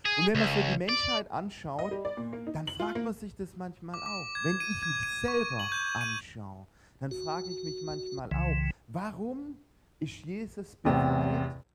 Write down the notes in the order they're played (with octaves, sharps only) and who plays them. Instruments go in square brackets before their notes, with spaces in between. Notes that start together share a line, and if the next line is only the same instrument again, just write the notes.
[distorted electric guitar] G#4
C#2
D5
[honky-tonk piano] D#5
G3
D5
A#2
A#3
D#4
F#7
F4
A#3
[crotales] D6
D6
G#6
D#7
G#6
D#7
C#6
F#7
G6
D#7
[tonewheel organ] F#4
C2 C#3 E3
[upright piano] A1 E2 C3